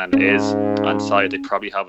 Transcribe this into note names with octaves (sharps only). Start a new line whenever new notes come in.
G#2 C#4